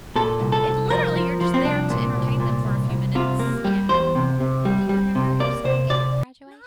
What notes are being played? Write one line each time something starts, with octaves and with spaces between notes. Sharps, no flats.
A#2 A4
C2
A4
C2
F3 A#4
F3
F3
C4
C2 D4
A#2
C2
A#2
C2
C2
C3 F4
A#3
G3
E2 C5
C3
C3
G3
G3
C3
A#3 D5
C3 C5
C3 D5